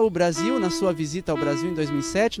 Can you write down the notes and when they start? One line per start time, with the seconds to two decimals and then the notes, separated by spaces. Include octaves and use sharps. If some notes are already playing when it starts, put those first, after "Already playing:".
0.35 E4
1.36 E4
1.85 E4